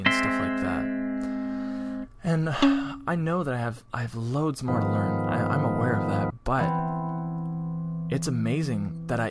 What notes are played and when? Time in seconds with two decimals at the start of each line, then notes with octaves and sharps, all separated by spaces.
0.06 G#3 C4 E5 C6
2.62 C#4
4.68 G#2 D#3 F3 B3
6.57 E3 B3 C4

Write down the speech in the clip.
and stuff like that. And I know that I have I have loads more to learn. I, I'm aware of that, but it's amazing that I